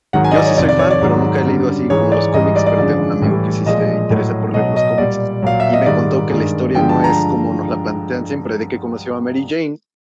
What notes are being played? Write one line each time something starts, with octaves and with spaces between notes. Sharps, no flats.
G#2 D#3 F#3 F#5
G#5
D#5
D5
C#5
F2 C3 D#3 D5
D5
C#5
D5
G#2 D#3 F#3
F#2 D3 G3
G#2 E3 G#3 C#5
D5
G#2 E3 G3 D#5
D#5
D5
D5
F#2 D3 F3 G#3 D5
A2 E3 G3
A#2 F3 G#3 D#5
A2 F#3
B2 F#3 D#5
D#5
A#2 G3 D5
A#2 F#3 F5
E5
D#5
G#2 D#3 G3 D5
G2 D#3 G#3
G2 D3 F3 G#3 G5
A5
A#5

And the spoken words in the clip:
yo sí soy fan, pero nunca he leído así como los cómics, pero tengo un amigo que sí se interesa por leer los cómics y me contó que la historia no es como nos la plantean siempre, de que conoció a Mary Jane